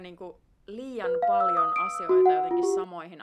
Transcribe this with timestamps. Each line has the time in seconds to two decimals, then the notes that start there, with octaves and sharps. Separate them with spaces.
1.04 B4
1.22 F5
1.41 E6
1.57 D#6
1.76 D7
1.94 E6
2.09 F#4
2.26 F#5
2.51 F4
2.63 G4